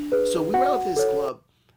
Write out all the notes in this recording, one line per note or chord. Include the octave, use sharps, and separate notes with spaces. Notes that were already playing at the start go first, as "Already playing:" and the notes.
Already playing: D4
G#4 B4
F#4 F#5
A4 C#5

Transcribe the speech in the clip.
So we were out at this club.